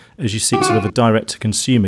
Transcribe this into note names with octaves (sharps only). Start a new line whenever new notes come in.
G4
F#4
F4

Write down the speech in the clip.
as you see, sort of a direct to consumer.